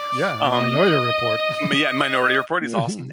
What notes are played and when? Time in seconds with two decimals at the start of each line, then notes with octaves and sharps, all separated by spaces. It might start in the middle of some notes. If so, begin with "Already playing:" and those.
Already playing: D5
0.52 D#5
1.64 D#5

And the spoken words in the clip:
Yeah, um, Minority Report. Yeah, Minority Report, he's awesome.